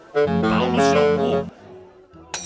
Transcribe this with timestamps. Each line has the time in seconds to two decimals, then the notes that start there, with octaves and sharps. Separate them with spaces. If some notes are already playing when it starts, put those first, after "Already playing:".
0.15 D3
0.25 F#2 C#3 F3 A3
0.42 A2
0.60 B2
0.77 C#3
0.94 D3
1.17 C#3
1.31 C#3